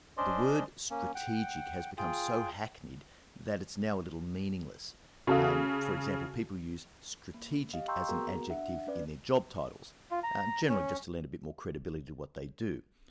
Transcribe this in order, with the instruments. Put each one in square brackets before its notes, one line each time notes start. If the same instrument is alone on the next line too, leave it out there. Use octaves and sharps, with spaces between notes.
[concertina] C#4 D4 C5 D5 D#5 C6
A#3 C#4
F#5 G5
F4 G#4 G5
[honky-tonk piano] C#3 D#6 [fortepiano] F#4 A4 F5
[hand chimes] A#3
G4 D#5 F5
G5 A#5 C6 C#6 E6 G6
A#3 B3 F#4 G#4 A#4 A#5
D4 E5 F#5
C#4 B4 D5
[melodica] F4
A#5
C#4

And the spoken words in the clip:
The word strategic has become so hackneyed that it's now a little meaningless. Um, for example, people use strategic as an adjective in their job titles, um, generally just to lend a bit more credibility to what they do.